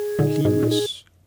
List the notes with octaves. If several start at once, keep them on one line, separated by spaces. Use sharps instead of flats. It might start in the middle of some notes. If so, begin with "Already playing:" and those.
Already playing: G#4
A#2 D3 D#4
G#2 B2 G#4
A#2
G#4